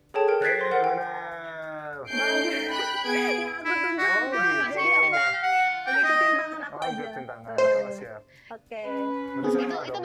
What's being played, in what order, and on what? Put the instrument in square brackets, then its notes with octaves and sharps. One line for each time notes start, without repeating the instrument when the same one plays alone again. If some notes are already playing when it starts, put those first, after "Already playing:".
[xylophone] G#4 A4 C#5 G5 A5
A#4 G5
F#6 G#6 A6 B6 C7 D7
C5 C6
A#4 F#5
G5
[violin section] A3 C#4 D#4 G6 C7 D7
G5 B5 F#6
B3 G#4 G#6 D7
[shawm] E4
F#4
G4
C#6
F5
F#5
G5
D#5
[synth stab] G5
C5
[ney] C#4 [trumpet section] B4
[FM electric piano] B3 C4 G#4